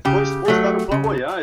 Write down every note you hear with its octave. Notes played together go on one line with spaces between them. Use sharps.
C#3 G4
F#3 A3
C#3